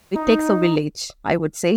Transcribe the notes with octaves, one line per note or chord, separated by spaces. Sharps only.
D#4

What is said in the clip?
It takes a village, I would say.